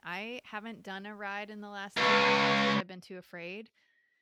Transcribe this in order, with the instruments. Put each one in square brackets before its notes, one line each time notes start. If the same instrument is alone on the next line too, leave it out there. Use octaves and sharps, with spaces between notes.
[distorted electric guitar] C#2 [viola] B4 C#6